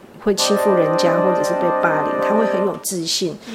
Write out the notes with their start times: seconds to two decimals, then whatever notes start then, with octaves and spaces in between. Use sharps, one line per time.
0.39 G3 C4 D4 C5 D5 D#5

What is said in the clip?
会欺负人家，或者是被霸凌，他会很有自信，